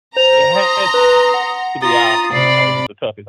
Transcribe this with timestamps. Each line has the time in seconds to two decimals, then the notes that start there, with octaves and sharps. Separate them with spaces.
0.17 C5 A#5 F7
0.55 C6 D#6
0.94 B4
1.34 F#5
1.82 F4 A#5 D#6 A6
2.33 C3 D5 B5 C7